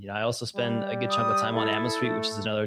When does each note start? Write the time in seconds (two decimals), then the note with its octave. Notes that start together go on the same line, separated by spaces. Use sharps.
0.56 G3
1.10 D#6
1.53 E4 A4
2.02 A3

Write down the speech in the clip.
You know, I also spend a good chunk of time on AmaSuite, which is another